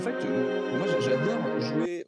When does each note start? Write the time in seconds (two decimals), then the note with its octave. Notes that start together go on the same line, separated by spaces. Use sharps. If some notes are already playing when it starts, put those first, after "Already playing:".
Already playing: F#3 C4 D#4
0.09 G#4 C5
1.02 D#3 A#3 D#4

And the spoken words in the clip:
fait, moi, j'adore jouer